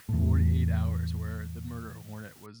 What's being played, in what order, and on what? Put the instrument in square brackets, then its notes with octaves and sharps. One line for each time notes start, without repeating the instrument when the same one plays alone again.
[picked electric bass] E2 A2